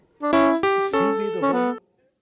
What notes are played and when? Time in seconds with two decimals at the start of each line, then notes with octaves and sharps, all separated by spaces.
0.22 D4
0.33 C#4 E4
0.63 G4
0.93 C#4 A4
1.43 C#4
1.53 B3